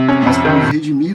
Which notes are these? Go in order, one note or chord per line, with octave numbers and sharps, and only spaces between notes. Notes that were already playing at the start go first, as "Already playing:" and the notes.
Already playing: C3
C#4
F2
D#3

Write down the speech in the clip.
mas para nos redimir